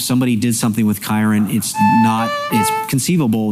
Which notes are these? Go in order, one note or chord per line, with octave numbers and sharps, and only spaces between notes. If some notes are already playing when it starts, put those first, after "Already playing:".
A5
D5
A4